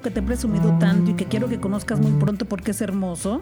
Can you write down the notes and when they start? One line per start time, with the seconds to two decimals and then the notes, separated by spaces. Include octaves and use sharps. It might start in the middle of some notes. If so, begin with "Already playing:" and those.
0.13 C2
0.49 E3
0.79 F3
1.25 C3
1.90 D3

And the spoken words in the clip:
que te he presumido tanto y que quiero que conozcas muy pronto porque es hermoso.